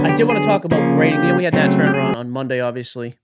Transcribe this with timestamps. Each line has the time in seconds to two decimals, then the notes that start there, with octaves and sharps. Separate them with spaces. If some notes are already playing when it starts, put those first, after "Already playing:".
Already playing: D3 F#3 B3
0.09 G4
0.30 G#4
0.71 C#3 F3 A#3 C#4
1.12 G4
1.53 C#3 F#3 A3 C4
1.87 G4
1.94 G#4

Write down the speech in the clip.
I did want to talk about grading. You know, we had Nat Turner on on Monday, obviously.